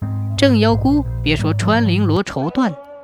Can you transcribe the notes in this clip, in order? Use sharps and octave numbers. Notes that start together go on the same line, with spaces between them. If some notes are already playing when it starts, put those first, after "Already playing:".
G#2 G#3 C4
G#2
A#1
A#1
G#2 G3 A#3
F3 G#3
G#2
F3